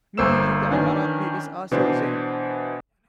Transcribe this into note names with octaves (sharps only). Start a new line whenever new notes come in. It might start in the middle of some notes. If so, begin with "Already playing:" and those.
G1 A#3 C5 E6 E7
D#3 E3 C#4 D4
B2 E3 D4 C5